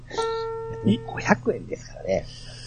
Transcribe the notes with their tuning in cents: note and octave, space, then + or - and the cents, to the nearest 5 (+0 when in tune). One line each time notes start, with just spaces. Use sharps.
A4 +45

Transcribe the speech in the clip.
ーでも500円ですからね。